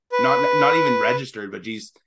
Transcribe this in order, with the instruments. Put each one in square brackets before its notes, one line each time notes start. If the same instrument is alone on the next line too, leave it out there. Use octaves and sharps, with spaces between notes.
[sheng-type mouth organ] B4